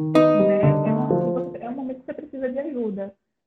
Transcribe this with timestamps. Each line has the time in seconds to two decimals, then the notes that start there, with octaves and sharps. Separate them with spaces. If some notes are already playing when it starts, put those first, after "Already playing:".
Already playing: D#3
0.14 B3 D#4
0.39 G3
0.63 D3
0.86 A3
1.10 F3